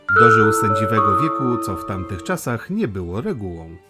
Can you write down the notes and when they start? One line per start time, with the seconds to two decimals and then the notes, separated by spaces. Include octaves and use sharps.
0.09 F6
0.16 A4 E6 F#6
0.43 E4
0.70 C#5
0.97 E4 C#6 D#6
1.25 E4
1.51 E4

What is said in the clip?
Dożył sędziwego wieku, co w tamtych czasach nie było regułą.